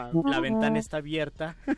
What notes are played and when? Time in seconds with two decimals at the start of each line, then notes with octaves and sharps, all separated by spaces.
0.12 E3
0.23 C#4
0.35 E4
0.46 A3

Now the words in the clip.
la ventana está abierta